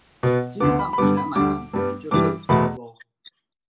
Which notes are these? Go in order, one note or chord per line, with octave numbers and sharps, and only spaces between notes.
B2 B3
D2 D3 B3 D6
B5
B5
G2 D3 G3 B3 D6
B5
D2 D3 G3 D6
G2 G3 B3
G2 E3 G3 D6
E2 B2 A3 B5